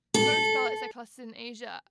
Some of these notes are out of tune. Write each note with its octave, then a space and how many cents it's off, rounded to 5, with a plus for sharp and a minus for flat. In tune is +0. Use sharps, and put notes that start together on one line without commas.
A4 -15